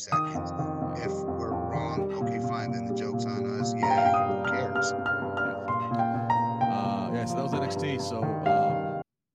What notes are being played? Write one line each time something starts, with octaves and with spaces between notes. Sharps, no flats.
D#3 D#6
F2
D#3
F2
G3
F2
F2
D#3
G3
A#2
A#2
A#2
G3
A#2
G3
A#2
G2 A#5
G5
F5
G2 G5
D#6
G3
F6
G2
G2 F6
G2
F6
G2
F6
G2
A#2 C6
A#2
G5
A#2
A#5
A#2
A#2 G5
A#2
F3
F3
G2
G2
G2
D#3
G3 F5
D#3